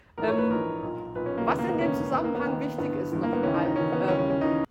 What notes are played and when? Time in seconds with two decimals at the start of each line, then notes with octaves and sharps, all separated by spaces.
0.18 A#1 G#2 E3 A#4
0.28 C#5
0.39 B4
0.50 A#1 G#2 E3 A#4
0.83 B1 A#2
1.15 B1 A#2 B4
1.26 C#4
1.38 A#3
1.48 E1 D#2 C#3 E3 B3
1.59 A#3
1.69 B3
1.80 E1 D#2 C#3 E3 C#4
2.13 D#2 B3
2.17 D#3
2.24 A#3
2.35 B3
2.46 D#2 D#3
2.78 G1 G2 E3 B3
3.11 G1 G2 E3
3.23 A#3
3.33 B3
3.43 D#2 C#3 E3 C#4
3.54 D#4
3.65 D#4
3.76 D#2 C#3 E3 C#4
3.92 B3
4.08 D#2 C#3 E3 C#4
4.19 C#4
4.30 C#4
4.41 C#3 E3 D#4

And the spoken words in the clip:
ähm, was in dem Zusammenhang wichtig ist nochmal, ähm,